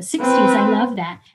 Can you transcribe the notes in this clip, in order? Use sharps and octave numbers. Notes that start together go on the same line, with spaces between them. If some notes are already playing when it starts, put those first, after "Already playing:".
C4 B4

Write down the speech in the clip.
60s i love that.